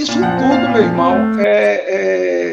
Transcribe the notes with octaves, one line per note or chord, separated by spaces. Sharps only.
A#2
F3 F#5
C4
A#2 F5
A#2
F3
C4
A3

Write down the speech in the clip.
isso tudo, meu irmão, é,